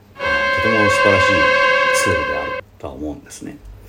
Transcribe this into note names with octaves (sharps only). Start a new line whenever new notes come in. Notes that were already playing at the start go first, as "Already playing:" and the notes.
C5 C#5